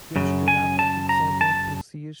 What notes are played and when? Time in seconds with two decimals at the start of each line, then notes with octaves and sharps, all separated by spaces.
0.16 F#2 C#3
0.48 G#5
0.79 A5
1.09 A#5
1.41 A5